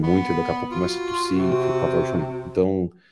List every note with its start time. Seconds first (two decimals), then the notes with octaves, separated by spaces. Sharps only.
0.03 B3
0.71 F4 F#4
1.36 C3